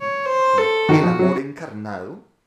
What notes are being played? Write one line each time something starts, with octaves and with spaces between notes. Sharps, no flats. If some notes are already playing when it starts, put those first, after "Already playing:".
Already playing: C#5
C5
A4
D#3 F#4
F3
F#3